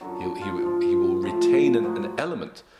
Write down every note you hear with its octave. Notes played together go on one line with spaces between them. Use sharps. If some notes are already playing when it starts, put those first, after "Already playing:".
F#2 D3 F#3 F#4
F#4
F4
G#2 F3
A2 F3
G#2 F#3 F#4